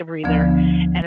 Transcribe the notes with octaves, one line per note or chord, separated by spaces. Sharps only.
D2 D3 F3 B3